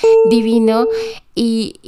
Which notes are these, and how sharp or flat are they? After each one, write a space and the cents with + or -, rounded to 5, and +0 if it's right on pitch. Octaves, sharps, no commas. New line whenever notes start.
A4 +35